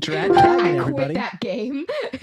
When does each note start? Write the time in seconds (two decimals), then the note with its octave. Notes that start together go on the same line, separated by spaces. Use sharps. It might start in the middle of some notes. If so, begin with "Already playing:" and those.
0.23 G4
0.30 F4
0.37 G5
0.43 F4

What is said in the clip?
Drat Kagan, I everybody. quit that game.